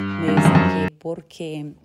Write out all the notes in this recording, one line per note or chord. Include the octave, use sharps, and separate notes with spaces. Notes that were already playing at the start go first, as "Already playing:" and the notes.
Already playing: G2
G2
F#2
F2
F#2